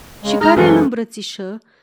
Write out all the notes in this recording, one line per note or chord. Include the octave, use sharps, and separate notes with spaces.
C#3 G#3
G#3 D#4 G#4 A#5 F6
F#2 C3 E3 A3 C4 F4 F#4 A4